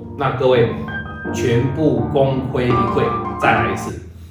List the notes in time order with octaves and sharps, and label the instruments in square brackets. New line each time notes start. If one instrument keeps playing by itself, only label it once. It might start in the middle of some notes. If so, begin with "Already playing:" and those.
Already playing: [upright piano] G1 G2 F3 A#3
F6
A1 G2 D3 G3 A#3
C6
G6
D#6
G1 F2 D3 F3 A#3
F1 D#2 D3
A#1 A2 G3 D6
C6
D6
C6
A#1 A2 F3 D#6
D6
C6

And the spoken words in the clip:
那各位全部功亏一篑。再来一次，